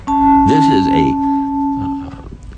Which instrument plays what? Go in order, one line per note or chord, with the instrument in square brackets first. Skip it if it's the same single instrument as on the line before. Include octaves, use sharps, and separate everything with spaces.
[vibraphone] C#4 A5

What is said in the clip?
This is a uh,